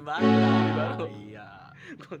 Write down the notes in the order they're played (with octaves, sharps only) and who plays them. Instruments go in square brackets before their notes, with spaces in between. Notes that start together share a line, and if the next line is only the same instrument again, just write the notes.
[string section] A2 A3 C#4 F#4